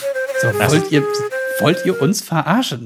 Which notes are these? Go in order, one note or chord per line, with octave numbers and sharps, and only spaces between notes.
C#5
C5
C#5
C5
G#4
G4
G#4
C5
C5
A#4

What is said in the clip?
So, wollt ihr, wollt ihr uns verarschen?